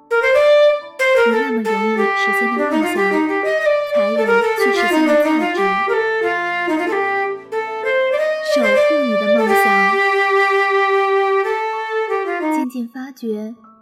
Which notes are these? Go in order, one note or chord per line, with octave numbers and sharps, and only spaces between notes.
A#4
C5
D5
C5
A#4
A4
A4
G4
D4
D#4
F4
G4
D#4
G4
D#5
D#5
D5
D5
A4
A#4
A4
G4
F4
D#4
D4
D#4
F4
G4
A#4
A4
F4
D#4
F4
A4
G4
A4
C5
D5
D#5
D5
C5
D5
A4
G4
A4
G4
F4
D#4